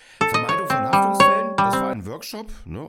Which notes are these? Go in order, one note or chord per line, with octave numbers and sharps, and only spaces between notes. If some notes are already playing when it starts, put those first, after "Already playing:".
A4
D#5
C#5
C4
G3
C#5
G3
C4